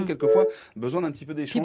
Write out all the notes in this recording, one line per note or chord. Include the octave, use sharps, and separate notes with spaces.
F4 A4 C#5